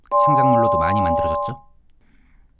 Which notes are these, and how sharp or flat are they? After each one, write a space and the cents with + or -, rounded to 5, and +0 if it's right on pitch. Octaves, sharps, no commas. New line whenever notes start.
D5 -20 G#5 -25 C6 +0